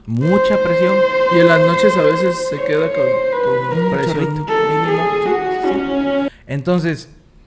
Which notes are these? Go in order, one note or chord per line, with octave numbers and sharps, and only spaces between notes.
C5
C#5
C5
B4
A#4
A4
G#4
F#4
C#4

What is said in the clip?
Mucha presión. Y en las noches a veces se queda con, con Un presión chorrito. mínima. Sí, sí, sí. Entonces,